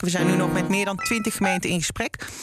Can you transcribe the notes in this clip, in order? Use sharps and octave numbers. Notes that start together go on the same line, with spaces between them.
D#3 F3 B3
A#5
E6 B6 D#7
G5 G#5 F#6 G6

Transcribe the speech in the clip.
We zijn nu nog met meer dan 20 gemeenten in gesprek.